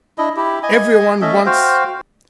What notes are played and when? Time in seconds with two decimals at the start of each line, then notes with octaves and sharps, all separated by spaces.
0.18 D4 E4 D#5
0.36 E4 G4
0.63 D#5 G#5
1.21 A3 C#4 D#5 E5
1.46 F#4 C5 F5 G5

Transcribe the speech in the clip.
Everyone wants